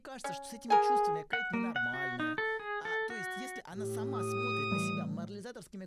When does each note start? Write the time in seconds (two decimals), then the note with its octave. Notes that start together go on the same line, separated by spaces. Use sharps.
0.24 C#4
0.70 G#4 A#4 G#5
1.33 F#5
1.54 A#3
1.76 F#5
1.94 F#4
2.20 D#4
2.38 A4
2.59 G#4
2.85 A4
3.10 F#4
3.74 A2 G4
4.16 D#6
4.71 E3 G3 A3